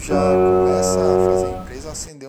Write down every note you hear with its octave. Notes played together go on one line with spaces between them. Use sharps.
F#2 F#3